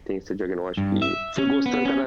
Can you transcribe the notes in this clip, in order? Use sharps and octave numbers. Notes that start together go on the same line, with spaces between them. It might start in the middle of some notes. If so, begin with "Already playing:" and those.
G2
E5
C#4
B3
C#4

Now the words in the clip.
tenho esse diagnóstico e fui gostando cada